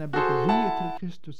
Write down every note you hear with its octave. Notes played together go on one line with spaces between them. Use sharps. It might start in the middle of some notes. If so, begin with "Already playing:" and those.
F#4 G#4 A4 C5
E4 F#5 A5